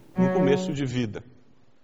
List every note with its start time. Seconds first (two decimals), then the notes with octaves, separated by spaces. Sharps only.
0.17 F#3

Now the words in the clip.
no começo de vida.